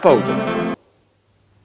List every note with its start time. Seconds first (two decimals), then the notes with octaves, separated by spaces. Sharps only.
0.10 C3 G3
0.28 A3 C4
0.47 F3 A3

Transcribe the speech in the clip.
poten.